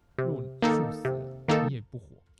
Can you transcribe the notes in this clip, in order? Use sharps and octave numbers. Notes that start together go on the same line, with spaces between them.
C3
D#3 A#3 D#4 A4
C3
D#3 A#3 D#4 A4